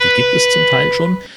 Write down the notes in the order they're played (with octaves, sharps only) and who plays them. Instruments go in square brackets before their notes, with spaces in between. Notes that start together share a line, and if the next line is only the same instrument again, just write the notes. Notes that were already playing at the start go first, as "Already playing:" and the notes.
Already playing: [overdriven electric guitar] B4